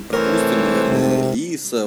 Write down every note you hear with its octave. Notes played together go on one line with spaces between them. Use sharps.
E3 A3 C4 A#4 C5 C#5
C3